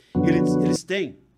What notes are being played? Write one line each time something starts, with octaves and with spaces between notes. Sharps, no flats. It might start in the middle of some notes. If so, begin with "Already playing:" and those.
F2 D3 F#3 B3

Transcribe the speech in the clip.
E eles, eles têm,